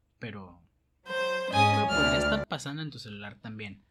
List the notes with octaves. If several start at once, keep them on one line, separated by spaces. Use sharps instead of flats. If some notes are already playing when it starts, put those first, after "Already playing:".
F#3 C5 G6
G#2 C#4 D#5 G#5 D#6
D2 D5 F6